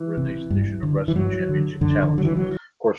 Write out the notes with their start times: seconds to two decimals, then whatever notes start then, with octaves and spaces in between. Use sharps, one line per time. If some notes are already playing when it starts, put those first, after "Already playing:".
Already playing: E3
0.17 C3
0.50 G2
0.83 D3
1.08 E3
1.15 G2 F#3
1.49 D3
1.81 F#2 D3
2.03 D3
2.13 D3 F#3
2.25 E3
2.37 F#3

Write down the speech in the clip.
the next edition of Wrestling Championship Challenge. Of